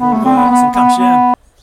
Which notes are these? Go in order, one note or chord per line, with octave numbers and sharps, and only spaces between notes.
B3
A3
C4
B3
B3
B3
B3